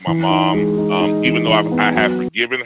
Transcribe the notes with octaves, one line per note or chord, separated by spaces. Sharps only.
E3
D#4
G#3
D#4
D#4
E3
E3
B3
F#3